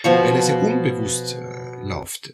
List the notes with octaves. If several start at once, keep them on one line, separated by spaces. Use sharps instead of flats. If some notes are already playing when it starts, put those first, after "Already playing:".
B2 F3 C#6